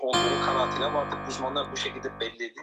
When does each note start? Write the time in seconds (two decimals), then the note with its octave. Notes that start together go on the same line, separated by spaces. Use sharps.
0.13 G1 F4 C6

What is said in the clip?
olduğunu kanaatine vardık. Uzmanlar bu şekilde belledi